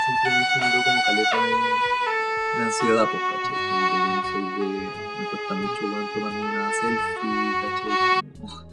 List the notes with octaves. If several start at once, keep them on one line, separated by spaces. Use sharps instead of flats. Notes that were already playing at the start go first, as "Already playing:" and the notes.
Already playing: A5
F#5
F#5
B4
A4
F#4
F#4
F#4
G#4
A4
F#4
F#4